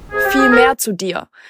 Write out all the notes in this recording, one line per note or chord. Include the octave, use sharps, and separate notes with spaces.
C3 G#4
G4
F3 C4 G#4
A#4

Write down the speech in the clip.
viel mehr zu dir.